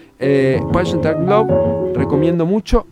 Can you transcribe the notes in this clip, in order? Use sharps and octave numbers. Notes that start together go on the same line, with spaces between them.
F#3 C5
C#3
E2
E2
E2 C5
E2
D#5
C#3
F#5
F#3
E2 C#5
E2
F#3
E2
F#3 C5